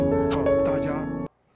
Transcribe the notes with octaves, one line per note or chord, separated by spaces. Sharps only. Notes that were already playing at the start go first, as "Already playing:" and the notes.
Already playing: F#1 E2 C#3 C#5
A4
C#5